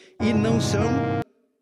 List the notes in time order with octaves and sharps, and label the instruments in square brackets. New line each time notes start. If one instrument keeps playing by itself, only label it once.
[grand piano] G2 A#2 [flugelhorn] G#3
[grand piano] G#2 C3
C3 E3
G#2
[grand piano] G#2 [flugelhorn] A#3